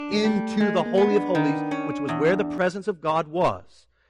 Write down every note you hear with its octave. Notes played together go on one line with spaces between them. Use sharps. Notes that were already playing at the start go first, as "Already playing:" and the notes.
Already playing: D4
G#3
G3
A3
G#3 A3
A#3
B3
D4
D#3
C#4
E2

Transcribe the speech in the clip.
into the Holy of Holies, which was where the presence of God was.